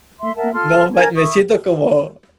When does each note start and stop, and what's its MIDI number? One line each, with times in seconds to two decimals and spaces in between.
0.19 0.35 76
0.19 0.35 84
0.36 0.51 70
0.36 0.51 76
0.36 0.51 78
0.36 0.51 81
0.53 0.84 65
0.53 0.84 69
0.53 0.84 84
0.53 0.84 89
0.95 1.08 62
0.95 1.08 70
0.95 1.08 80
0.95 1.08 92
1.16 1.35 64
1.16 1.35 85
1.16 1.35 87